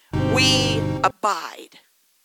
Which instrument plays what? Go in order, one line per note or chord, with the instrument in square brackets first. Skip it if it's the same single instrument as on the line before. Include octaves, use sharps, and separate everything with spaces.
[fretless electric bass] G1 G2 [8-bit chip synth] B2 D#4 [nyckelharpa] C4 G4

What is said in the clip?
we abide.